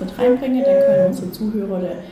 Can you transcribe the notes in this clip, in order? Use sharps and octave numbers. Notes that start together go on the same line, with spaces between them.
B4
C#5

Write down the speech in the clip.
mit reinbringen. Dann können unsere Zuhörer oder